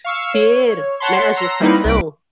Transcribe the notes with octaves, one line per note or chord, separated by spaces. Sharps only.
F5 C#6 E6
C#5
C#5 F#5 A5 B5 C6
A#5 C6 E6 A#6
G3 A#3 C4 D#4 E4 B4
C2 B5 F#6 D7